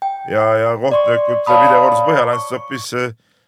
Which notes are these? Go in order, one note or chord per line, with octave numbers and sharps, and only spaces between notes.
G5
D5 C6 C#6
C#5 D5 F5 A5 B5 D#6
C#6